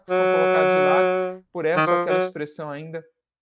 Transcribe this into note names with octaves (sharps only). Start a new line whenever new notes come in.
F#3
D#3
F3
F#3